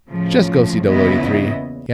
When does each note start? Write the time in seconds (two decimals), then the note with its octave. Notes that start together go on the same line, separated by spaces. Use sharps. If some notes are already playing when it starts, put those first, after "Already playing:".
0.10 A2 C#3 F3
0.88 E2 A#2 C#3 B3 E4 D#5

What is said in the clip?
just go see 083. You